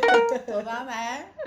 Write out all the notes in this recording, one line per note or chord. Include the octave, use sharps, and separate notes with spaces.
A#4
F#5
A#4